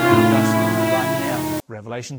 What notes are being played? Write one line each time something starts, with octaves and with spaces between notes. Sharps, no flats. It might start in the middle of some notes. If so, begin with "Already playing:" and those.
Already playing: C3 D#3 C#4 F4
A2
C#4 E4
F3
F3 E4
C#3
F#2 D#4